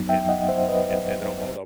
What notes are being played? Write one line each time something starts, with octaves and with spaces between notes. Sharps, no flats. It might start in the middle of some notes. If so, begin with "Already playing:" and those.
Already playing: F#2 F#3 B3 D#4
E5 G5
D#5 F#5
C5 E5
B4 D#5